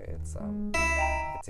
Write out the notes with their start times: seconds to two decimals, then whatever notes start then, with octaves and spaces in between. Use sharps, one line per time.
0.07 D#2
0.40 G#3
0.74 C#2 E4
0.96 D#5 G5 A#5